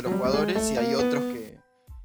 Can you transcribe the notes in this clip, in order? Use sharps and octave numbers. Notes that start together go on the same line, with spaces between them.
F#3
G3
G3
G#3
A3
A#3
B3